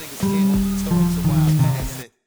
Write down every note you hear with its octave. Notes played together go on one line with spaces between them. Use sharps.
G3
F3
D#3
C3